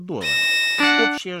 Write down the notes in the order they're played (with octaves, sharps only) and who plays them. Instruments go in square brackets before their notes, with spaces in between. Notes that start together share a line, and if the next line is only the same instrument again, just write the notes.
[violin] A#6 E7
[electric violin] D4 F#5